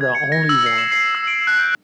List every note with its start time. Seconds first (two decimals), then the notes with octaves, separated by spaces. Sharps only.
0.01 G#6
0.15 C#7
0.32 A#6
0.49 E6
0.66 C7
0.78 E7
0.92 C7
1.15 E6
1.27 D7
1.47 F#6
1.59 G6